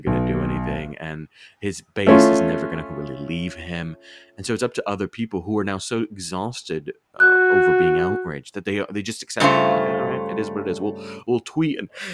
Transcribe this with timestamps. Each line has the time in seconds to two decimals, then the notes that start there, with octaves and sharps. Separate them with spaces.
0.07 B1
2.07 A3 C#4 F4
7.20 F#4 F#6
9.40 G2 C#3 A3 F4 C5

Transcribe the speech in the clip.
going to do anything, and his base is never going to really leave him. And so it's up to other people who are now so exhausted uh, over being outraged that they they just accept it. They're like, all right, it is what it is. We'll we'll tweet and